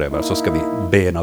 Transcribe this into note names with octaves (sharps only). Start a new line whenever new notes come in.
A#3 D#4 E4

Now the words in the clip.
över, så ska vi bena